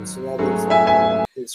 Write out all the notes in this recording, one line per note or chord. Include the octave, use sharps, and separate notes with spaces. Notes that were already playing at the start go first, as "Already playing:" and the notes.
Already playing: G#2 D#3 F#3
G#2 F#3 A3 C#4 G#4
E5 G#5
E5 G#5